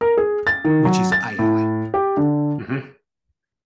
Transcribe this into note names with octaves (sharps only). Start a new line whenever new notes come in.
A#4
G#4
A6
D#3
F#3
A6
A2
G4
D3